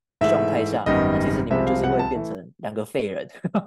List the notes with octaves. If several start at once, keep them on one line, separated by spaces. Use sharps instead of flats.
G#2 E3 A3 E5
G#1 F#2 D#3 G3 B3 D#5
C2 C3 F3 G#3 C4 E5
F5
F#5
A5
E3 A3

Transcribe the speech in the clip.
状态下，那其实你们就是会变成两个废人，